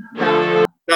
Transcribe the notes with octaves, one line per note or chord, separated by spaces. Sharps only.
D3 F3 A3 A4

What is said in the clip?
Да, да.